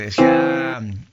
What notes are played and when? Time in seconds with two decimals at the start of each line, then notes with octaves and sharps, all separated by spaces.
0.18 E3 C4